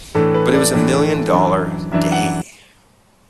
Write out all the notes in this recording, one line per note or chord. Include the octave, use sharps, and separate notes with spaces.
A2 E3 A3 D4 A4
B4
D5
A2 E3 A3 D4
F#2 E3 D4
F#2 E3 D4 E5
F#5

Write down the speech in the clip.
But it was a million dollar day.